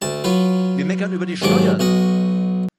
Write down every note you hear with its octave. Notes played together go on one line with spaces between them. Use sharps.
D2 A5
F#3 F4 B4
D#2 G#2 F#3 D4 D6
B1 F#4 D#5